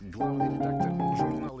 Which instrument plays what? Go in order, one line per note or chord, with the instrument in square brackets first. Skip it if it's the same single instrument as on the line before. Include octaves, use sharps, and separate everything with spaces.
[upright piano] C#3 G5
D#2 G5
C#3 F5
F3 G5
C#3 G#5
D#2 G5